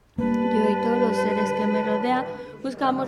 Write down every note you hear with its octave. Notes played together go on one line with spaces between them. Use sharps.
G2 A#3 B4 A5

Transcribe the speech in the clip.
Yo y todos los seres que me rodean buscamos